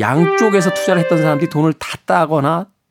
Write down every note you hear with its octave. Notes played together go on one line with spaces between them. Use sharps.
G4
C4 D#4 G4 D5
C5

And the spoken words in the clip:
양쪽에서 투자를 했던 사람들이 돈을 다 따거나